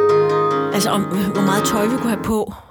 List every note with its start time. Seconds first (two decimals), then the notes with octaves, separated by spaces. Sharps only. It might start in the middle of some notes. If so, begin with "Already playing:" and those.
Already playing: G#2 D#4
0.09 D#3 F4
0.29 D#3 D#4
0.51 D#3 C#4
0.72 D#3
0.92 D#3
1.13 D#3
1.35 D#3 C#4
1.47 D#4
1.56 F2 C#4
1.77 D#3
1.98 F2